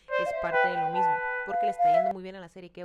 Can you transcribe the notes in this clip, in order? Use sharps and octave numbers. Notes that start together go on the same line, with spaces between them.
C5 D5
F5
E5
B4 G5
G5
B4 A5
F5
F5
E5